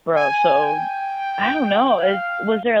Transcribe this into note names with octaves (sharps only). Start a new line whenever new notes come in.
G#5
G5
F5